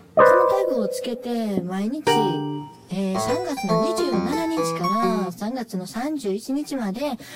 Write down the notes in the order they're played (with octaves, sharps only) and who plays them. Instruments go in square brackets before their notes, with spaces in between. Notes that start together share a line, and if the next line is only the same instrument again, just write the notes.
[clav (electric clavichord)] B4 C5 D5 D#5
[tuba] D3 [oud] G4 [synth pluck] G#4 A#4 F#5 [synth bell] A#5 F#7
[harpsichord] A2
B4
G5
A3
F4
F2
A4
E3
C#6
F#3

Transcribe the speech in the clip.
このタグをつけて毎日、えー、3月の27日から3月の31日まで